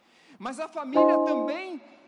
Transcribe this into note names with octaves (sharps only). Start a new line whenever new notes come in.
D4 E4 C5 D#5 G#5 C6